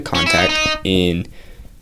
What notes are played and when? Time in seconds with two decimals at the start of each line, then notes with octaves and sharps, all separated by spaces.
0.15 C#4
0.26 E4
0.38 D#4
0.49 D#4